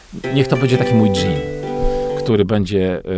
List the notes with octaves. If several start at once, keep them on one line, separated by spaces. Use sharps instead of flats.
C3 E5
D5
G3 B3
D5
D3 E5
F#5
E5
G3 B3
D3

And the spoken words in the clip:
niech to będzie taki mój dżin, który będzie,